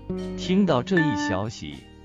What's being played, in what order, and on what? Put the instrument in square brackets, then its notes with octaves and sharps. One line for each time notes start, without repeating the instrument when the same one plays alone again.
[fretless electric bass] F#3
[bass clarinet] D4 [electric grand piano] A6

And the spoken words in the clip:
听到这一消息。